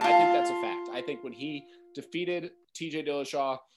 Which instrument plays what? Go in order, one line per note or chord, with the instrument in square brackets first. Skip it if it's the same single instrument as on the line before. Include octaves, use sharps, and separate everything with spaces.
[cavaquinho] F4 A5